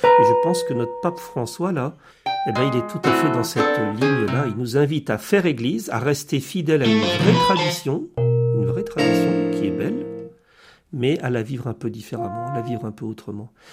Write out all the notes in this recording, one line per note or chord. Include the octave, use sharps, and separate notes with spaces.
B4 A#5
G5
G#3
E3 F#3 A3 C4 F#4
B3 C4 D4 G#4 A4
C4 C#4 G#4
C3
A3
F4 C5
B2 F3
B4
C5 A5
B2 A#4
A2 F3 D4 A#4 A#5
F4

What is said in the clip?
Et je pense que notre pape François, là, eh ben, il est tout à fait dans cette ligne-là. Il nous invite à faire Église, à rester fidèle à une vraie tradition, une vraie tradition qui est belle, mais à la vivre un peu différemment, à la vivre un peu autrement.